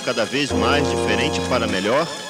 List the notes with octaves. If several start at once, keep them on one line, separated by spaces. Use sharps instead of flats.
F2 A#2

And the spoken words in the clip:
cada vez mais diferente para melhor,